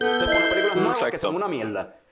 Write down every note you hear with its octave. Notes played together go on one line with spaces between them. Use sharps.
B3 A4 G6
E4 D#5 C7
E3 F#4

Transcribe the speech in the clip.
Entonces pone películas nuevas que son una mierda.